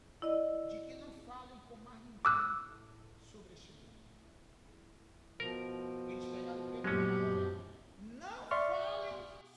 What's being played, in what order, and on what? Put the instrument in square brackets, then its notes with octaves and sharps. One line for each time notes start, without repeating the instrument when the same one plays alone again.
[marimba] E4 D5 D#5
[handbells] D6 E6 F#6
[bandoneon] B2 F3 [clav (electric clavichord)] A#4
[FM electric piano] F#2 A#2 [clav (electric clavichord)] G#3 C#4 [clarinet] G4
[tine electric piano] D5 E5 C6 C#6 F6